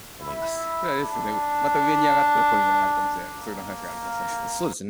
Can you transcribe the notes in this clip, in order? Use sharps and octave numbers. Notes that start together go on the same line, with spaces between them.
E4
D4
A#3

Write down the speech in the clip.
思います。これあれですよね。また上に上がったらコインが上がるかもしれないとか、そういう話があるかもしれないです。そうですね。